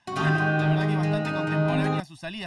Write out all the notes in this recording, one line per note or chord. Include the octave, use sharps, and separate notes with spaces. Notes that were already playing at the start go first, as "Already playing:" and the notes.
F#4
D#3 F4 G4
G#3
D#3
G#3
G#3
D#4
D#3
C4
G#4